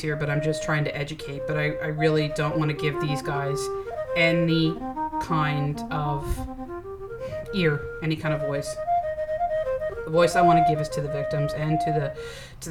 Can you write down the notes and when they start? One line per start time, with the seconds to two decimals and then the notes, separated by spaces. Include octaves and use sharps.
0.09 D#5
0.25 D#5
1.19 A#4
1.34 C5
1.97 F5
2.07 D#5
2.18 D#5
2.29 D#5
2.39 D#5
2.50 C5
2.60 A#4
2.76 G4
2.92 F4
3.07 C4
3.22 F4
3.33 G4
3.43 G4
3.85 A#4
3.92 F5
3.96 D#5
4.07 C5
4.48 A#4
4.64 G4
4.75 A#3
4.80 C4
4.95 D#4
5.11 D#4
5.27 C4
5.69 C4
5.73 A#3
5.88 C4
6.04 D#4
6.20 F4
6.36 C4
6.46 C4
6.57 C4
6.67 F4
6.83 G4
6.99 G4
7.09 A#4
7.19 C5
7.30 D#5
7.46 A#4
8.24 D#5
8.40 D#5
8.54 D#5
8.65 D#5
8.76 D#5
8.86 F5
9.02 D#5
9.17 D#5
9.27 D#5
9.39 F5
9.48 D#5
9.65 C5
9.80 D#5
9.91 G4
9.95 A#4
10.12 A#4
10.22 D#5
10.32 F5
10.75 D#5
10.89 C5
11.05 D#5
11.60 D#5
11.68 F5
11.99 D#5
12.15 A#4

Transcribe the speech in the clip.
here but i'm just trying to educate but i, I really don't want to give these guys any kind of ear any kind of voice The voice I want to give is to the victims and to the to